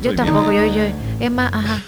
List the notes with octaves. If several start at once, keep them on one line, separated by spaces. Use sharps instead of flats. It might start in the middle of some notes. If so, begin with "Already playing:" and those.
D3 D#4
D2
A1
F#1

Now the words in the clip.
Yo tampoco, yo, yo, es más, ajá.